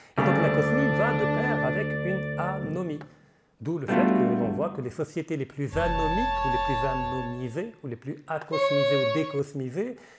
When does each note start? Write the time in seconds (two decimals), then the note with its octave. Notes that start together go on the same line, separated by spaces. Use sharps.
0.18 D2 C#3 G3 A#3 D4 D5
3.88 G3 A3 B3 D4 F4 F#4
5.73 F1 F2 C#5 A5
8.53 C#5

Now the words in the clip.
Et donc la cosmie va de pair avec une anomie. D'où le fait que l'on voit que les sociétés les plus anomiques ou les plus anomisées ou les plus acosmisées ou décosmisées